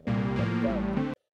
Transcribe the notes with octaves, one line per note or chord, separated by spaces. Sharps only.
C2 A#2 G3 A#3
A2 F3 A#3
A1 A2 G3
D3 A3 C4